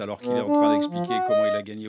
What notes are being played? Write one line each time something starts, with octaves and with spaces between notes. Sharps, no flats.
B2
D4
F3
F#4
D#5